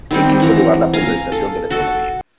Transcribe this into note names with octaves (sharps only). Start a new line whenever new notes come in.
D#3 G3 C4
E3 F#5 A#5
F5 G#5 A#5
A4
F#4 A4